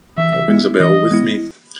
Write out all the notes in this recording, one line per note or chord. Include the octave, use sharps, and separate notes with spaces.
E3 E5
G#3 B3 E4
E3 D#5
G#3 B3 E4